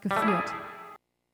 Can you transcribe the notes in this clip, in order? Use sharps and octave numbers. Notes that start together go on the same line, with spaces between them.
G3
A3
E4
G#4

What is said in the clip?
geführt.